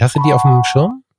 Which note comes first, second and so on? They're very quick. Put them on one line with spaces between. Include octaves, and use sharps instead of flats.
A5 B5 C#6 F#5